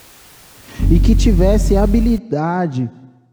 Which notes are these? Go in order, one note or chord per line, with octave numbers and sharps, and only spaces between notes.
F#1 E2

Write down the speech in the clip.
e que tivesse habilidade